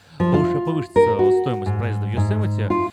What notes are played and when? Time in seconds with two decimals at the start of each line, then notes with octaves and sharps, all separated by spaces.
0.20 F3
0.34 F4
0.96 A#4
1.19 F#4
1.66 G#2
2.17 G#2
2.70 F4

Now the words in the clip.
Повыш- повысится стоимость проезда в Yosemite